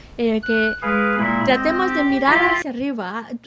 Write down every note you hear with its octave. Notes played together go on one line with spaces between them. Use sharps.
F#6
G#3 G#4 B4 F5
A#2 G#3 A#3 E4 B5
C4 D#5
G4
E4 F4 G4 B5 C6